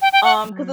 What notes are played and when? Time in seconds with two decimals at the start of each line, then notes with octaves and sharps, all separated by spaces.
0.02 G5
0.13 G5
0.24 F#5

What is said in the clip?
um because mm-hmm.